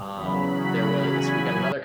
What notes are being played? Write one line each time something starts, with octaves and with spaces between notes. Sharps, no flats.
E2 C#3 F#3 B5
G#5